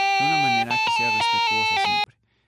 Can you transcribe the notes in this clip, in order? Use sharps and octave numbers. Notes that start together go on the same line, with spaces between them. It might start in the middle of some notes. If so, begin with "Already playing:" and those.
Already playing: G4
A4
A#4
A4
A#4
A4
G4
G#4